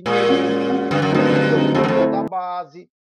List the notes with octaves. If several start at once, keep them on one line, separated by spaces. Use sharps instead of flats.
A#2 G#3
C#4 F#4
G#3
C#4 F#4
G2 D3
F#2
G2 F#3 A3 C4 D#4
D3
F#3 A3 C4 D#4
F2 A3
F#2
F2
C4 E4 A4